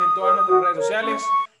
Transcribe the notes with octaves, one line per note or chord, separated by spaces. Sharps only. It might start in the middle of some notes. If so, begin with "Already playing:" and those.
Already playing: D#6
A#4 C#5
F#4
A#4 C#5
C#4 C#6